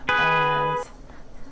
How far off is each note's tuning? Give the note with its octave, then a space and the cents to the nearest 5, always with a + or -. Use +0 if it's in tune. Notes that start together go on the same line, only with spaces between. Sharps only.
G#4 +0 B4 +0